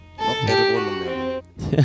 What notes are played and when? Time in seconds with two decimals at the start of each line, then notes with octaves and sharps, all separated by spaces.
0.20 A4
0.48 G4
0.76 F#4
1.06 C4